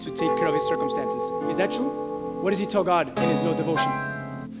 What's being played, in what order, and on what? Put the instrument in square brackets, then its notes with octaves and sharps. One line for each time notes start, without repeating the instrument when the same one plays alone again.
[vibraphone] A4 B4 G#5 C#6
[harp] C#3 [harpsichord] G#3 B3
[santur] E5 G5 C6